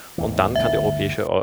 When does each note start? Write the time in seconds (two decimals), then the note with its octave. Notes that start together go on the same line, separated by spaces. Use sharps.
0.18 G#1 D#2 E3
0.56 G1 D2 E5